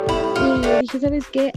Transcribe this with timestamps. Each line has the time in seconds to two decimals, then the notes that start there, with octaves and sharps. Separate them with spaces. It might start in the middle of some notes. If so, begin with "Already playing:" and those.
Already playing: A2 G3
0.09 E4
0.36 F4
0.63 D3 A3 G4